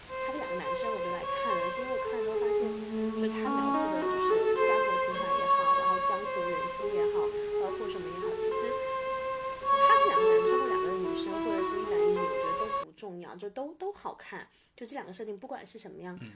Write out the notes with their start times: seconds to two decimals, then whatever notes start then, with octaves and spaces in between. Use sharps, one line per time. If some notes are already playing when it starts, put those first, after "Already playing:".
0.09 C5
0.38 C5
1.22 C#5
1.49 C5
1.77 C5
2.05 A4
2.34 G#4
2.62 A3
2.89 A3
3.18 A3
3.45 C#4
3.74 D#4
4.02 F#4
4.30 A4
4.58 C5
5.13 C#5
6.26 C5
6.82 G#4
7.38 G#4
7.67 F#4
7.95 F#4
8.22 A4
8.51 C5
9.63 C#5
10.19 A4
10.47 F#4
11.03 E4
11.30 E4
11.59 F#4
11.87 G#4
12.16 C5
12.43 C#5